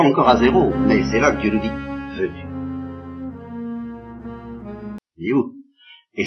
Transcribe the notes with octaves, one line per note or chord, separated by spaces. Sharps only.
C#2 C#3 A#3
C4
C#4
F2 C#3
C4
A#3
C2 A#2
A#3
G#3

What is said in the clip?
encore à zéro, mais c'est là que Dieu nous dit, veux-tu? Et